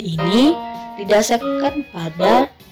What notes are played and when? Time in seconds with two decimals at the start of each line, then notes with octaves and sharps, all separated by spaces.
0.19 G3 C5 F5 G5 A#5 D#6
0.44 A#3
1.41 C#4 D#6
1.67 G#5
2.20 G#3 E4 F4 B4 C#5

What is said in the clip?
ini didasarkan pada